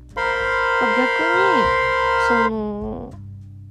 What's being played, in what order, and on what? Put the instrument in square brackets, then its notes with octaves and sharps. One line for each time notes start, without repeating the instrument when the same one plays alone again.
[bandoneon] A#4 C5 F5 B5 C6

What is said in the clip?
あ逆にその